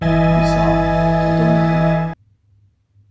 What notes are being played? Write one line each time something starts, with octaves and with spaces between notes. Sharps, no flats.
G1 E3 D#5 E5 G#5 A6